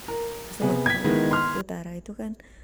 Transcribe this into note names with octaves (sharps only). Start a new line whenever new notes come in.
A#4
C3 B3 G#4
G#6 B6
D#3 G#3 B3 E4
C6 F6